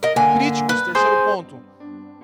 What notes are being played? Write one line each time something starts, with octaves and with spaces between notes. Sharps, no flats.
A#4 D#5
D3 A#3 G#5
B4
G#4 C5 G#5 C6